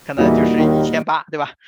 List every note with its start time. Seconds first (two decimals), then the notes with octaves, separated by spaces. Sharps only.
0.18 E2 A#2 E3 G3 A#3 D#4 F#4
0.56 D#2 D#3